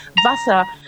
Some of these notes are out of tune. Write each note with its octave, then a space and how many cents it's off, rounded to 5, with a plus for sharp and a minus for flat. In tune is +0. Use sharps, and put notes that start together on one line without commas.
A#5 +5